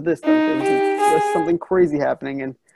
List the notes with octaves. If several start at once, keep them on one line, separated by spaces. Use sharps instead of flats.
D#4
G4
G#4